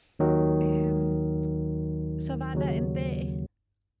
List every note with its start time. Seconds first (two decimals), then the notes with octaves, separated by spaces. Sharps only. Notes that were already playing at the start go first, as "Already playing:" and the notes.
0.19 D#2 D#3 F#3
2.54 D#2 C#3 F#3